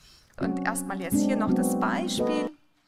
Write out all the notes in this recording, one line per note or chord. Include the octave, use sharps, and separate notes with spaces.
F#3 C4 C#4 F#4
G#3 B3 C4 D4
F#3 G#3 B3 C4 F#4
A#3 F#4 A4 B4 D#5